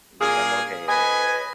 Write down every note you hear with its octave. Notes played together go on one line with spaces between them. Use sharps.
A#2 A#3 G#4
B4 D#5 G#5